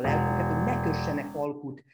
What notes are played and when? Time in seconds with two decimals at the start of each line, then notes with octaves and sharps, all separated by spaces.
0.04 E1